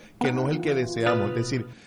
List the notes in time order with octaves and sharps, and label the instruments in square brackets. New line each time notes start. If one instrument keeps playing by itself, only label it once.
[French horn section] G#3 C4 D#4 [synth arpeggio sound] B3 F#5
[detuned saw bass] E3 [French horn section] F4
[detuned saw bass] B2 [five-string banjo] B4 [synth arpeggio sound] D#6 F6 A6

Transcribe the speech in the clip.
que no es el que deseamos. Es decir,